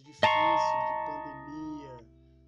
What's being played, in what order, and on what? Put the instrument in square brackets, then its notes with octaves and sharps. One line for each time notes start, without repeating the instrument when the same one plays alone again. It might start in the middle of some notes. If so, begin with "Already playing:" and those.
[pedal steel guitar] D#5 A5 A#5 C6 C#6